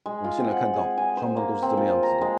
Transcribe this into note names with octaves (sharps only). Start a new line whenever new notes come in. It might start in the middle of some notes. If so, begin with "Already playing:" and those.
G#3
F4
C4
F#5
G#4
G#5
C5
A#3
C4
F3
A#5
G#3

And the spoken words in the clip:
我们现在看到双方都是这么样子的。